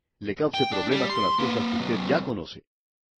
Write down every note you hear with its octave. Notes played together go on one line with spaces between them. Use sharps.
G5
D4
G3
C6
A#3 B4
C3 F#3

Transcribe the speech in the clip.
le cause problemas con las cosas que usted ya conoce.